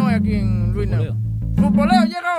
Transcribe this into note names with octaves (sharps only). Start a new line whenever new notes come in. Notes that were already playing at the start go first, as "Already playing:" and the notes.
Already playing: D3 F#3 G#3
F#2
A1
A2
A1
A2
A2
A2
A1
A1
F#2 F#3 G#3
G#1 G3 A3
G#3 A#3